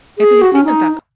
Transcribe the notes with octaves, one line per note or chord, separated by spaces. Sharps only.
G#4
F#4
C#4
D#4